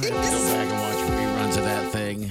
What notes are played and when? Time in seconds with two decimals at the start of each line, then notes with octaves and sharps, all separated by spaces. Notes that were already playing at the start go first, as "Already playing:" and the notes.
0.11 C4 F#4 A4